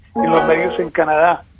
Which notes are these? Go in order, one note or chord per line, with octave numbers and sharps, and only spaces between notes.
A#3 C#5 G#5
F#4 G4 D#5
B4
A#4